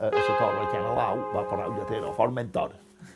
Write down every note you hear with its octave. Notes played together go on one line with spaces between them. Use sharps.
G#4 C5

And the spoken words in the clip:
a la torre Canalau, va posar un lletrero, Formentor.